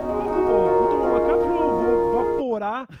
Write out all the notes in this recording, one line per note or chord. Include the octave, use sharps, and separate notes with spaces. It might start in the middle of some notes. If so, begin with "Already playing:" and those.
Already playing: B3 C#4 D#4 F#4 D#5
G#3
D#4 F#4
A#3
F4 A#4 C#5
G#3
C#4 F4 A#4
A#3
D#4 A#4 D#5
B3
F4 A#4
C#4
F4 G#4